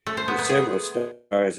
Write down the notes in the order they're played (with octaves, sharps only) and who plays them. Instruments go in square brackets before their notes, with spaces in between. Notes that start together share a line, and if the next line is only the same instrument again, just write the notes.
[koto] A3
C5
B3
B3
G#4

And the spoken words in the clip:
with several stars.